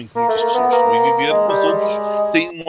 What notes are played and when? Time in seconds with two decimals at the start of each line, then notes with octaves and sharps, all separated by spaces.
0.16 A#3
0.28 A3
0.41 A#3
0.54 B3
0.72 A#3
1.30 G#3
1.49 G3
1.67 G#3